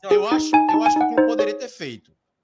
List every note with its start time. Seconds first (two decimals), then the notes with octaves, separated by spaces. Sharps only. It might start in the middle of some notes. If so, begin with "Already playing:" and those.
0.11 G#4
0.32 D#4
0.53 D#4 G#5
0.69 A5
0.74 D#4
0.86 G#5
0.96 D#4 F#5
1.18 D#4 C5
1.39 G#4 C#5